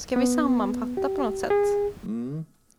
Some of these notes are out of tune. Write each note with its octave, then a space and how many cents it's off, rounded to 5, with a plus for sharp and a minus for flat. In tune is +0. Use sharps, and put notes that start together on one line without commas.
B3 +0
G4 -25
G#4 -30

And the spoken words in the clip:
Ska vi sammanfatta på något sätt? Mm.